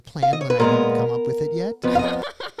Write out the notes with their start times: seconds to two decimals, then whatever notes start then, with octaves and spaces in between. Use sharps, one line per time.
0.23 F5
0.33 D#5
0.41 C#5
0.50 B4
0.59 A#2 G#3 B3 A#4
1.83 F2 F3 B3 B4
1.95 F5
1.99 D#5